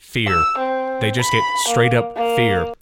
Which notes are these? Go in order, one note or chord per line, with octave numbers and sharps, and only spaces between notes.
E6
C4
B5
A#3
A#3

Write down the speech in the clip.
fear. They just get straight up fear,